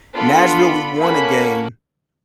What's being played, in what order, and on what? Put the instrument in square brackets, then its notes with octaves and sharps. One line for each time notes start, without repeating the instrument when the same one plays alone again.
[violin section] B3 D4 F4 A4 B5
A#3 C#4 F#4 A4 B5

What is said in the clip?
Nashville we won a game